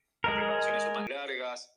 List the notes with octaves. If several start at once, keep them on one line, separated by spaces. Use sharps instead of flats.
G#3 A#4